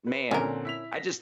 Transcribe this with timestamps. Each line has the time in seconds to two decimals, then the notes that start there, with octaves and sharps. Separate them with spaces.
0.07 B4
0.31 A#2 D3 C4 C#4 A#4
0.65 E4 B6 F7
0.94 A#6 B6